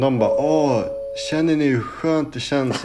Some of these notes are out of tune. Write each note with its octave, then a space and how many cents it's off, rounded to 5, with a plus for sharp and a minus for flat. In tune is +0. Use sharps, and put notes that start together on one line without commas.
A4 +0 C#5 +0